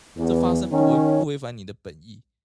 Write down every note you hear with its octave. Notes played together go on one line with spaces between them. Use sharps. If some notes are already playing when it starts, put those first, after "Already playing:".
E2
D#3 C#4